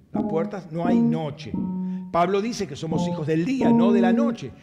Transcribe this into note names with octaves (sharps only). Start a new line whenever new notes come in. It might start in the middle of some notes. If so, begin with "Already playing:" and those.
G#3
A#3
F#3
F3
A#3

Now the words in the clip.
Las puertas no hay noche. Pablo dice que somos hijos del día, no de la noche.